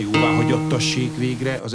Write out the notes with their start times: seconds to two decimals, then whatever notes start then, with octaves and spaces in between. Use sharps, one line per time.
0.14 D#3